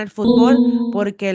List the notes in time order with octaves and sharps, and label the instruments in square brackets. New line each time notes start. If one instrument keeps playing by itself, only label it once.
[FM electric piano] A#3 B3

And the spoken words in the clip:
al fútbol porque